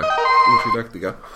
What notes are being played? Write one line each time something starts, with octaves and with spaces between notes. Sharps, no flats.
D#5
G5
A#4
C6